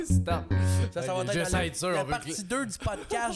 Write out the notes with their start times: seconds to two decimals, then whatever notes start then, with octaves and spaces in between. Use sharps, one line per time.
0.10 F#2
0.30 E2
0.51 F#2
1.52 E2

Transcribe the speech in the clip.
Stop. Ça, ça va être dans la, être sûr, la partie cl- 2 du podcast.